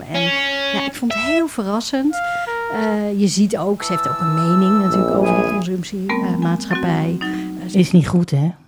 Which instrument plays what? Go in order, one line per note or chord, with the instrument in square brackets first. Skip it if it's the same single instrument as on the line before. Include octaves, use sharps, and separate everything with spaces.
[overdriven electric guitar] C#4
E5
[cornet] F5
A#4
[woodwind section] E3 A5 E6
[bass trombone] A#1
[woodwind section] E4 G#4 G#5
[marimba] G3 A3 B3 C4 A#4
G#5
F#3 C4 F#4
F#3 D#4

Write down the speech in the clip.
En ja, ik vond het heel verrassend. Uh, je ziet ook, ze heeft ook een mening natuurlijk over die consumptiemaatschappij. Uh, is niet goed, hè?